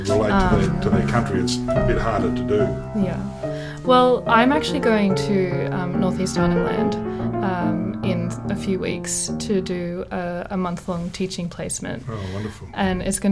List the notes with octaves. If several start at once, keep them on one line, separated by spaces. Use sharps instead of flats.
B2 E5
C#2
C#2
B2
E5
C2 D#5
B2
C2 E5
C2
D3 D#5
F3
D#2 D#5
E5
D#5
A#4
F3
A4
C#3 A4
C#3
D#2
F3
A#4
A4
A2 G#4
F#4
A#1
F4
A2 D#4
A#1
D#2
F3
D#2